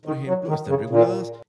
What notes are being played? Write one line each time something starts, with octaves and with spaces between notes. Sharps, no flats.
D#3
F#3
D#3
C#3
A#2